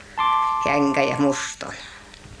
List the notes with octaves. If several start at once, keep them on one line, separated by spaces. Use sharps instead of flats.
A5 C6 D6